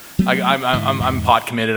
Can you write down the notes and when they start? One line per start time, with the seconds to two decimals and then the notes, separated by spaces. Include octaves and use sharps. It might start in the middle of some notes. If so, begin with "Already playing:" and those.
0.19 F#3 A3 B3
0.73 G#2 D3 E3
1.00 E2 G#2